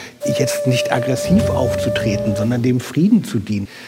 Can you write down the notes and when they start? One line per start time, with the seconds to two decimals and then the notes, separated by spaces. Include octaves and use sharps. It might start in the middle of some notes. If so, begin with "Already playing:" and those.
0.22 D5
1.24 C#2 F#2 C3
1.93 A#1 G#2 G#3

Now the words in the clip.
jetzt nicht aggressiv aufzutreten, sondern dem Frieden zu dienen.